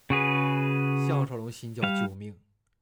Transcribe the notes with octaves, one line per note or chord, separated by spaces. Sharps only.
C#3 F#4 G#4 B4
G3 F5